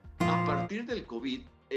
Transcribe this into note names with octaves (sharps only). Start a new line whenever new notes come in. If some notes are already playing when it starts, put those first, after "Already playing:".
A#2 F3 F4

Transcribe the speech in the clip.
A partir del COVID,